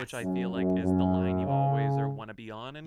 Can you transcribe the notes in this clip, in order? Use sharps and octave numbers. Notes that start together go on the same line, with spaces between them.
F#2
F#2
F#2
C#3